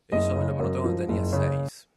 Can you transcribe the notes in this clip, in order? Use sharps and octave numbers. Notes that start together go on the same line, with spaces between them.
F#1 D#5
C#3
F#2
F3
F#1
C#3